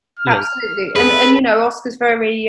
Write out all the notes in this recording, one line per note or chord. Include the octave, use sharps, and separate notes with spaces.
F6
G#4 A4 B4